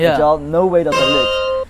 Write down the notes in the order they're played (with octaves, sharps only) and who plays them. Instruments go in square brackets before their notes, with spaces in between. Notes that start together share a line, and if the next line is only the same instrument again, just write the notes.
[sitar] C5 [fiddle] D#5 F6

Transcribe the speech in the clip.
Weet je wel, no way dat dat lukt.